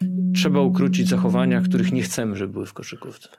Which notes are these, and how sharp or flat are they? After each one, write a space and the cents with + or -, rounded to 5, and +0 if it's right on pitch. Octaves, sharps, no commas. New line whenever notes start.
F#3 -20